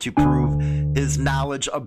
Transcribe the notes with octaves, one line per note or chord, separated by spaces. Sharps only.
D2 D4 G#5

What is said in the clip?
to prove his knowledge of